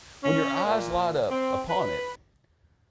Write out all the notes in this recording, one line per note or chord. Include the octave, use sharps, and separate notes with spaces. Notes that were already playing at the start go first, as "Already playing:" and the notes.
C#4
A#2
C4
B4